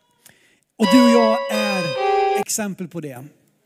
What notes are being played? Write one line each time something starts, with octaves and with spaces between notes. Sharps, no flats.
C#5 B5
C5 D#6
G4 G#4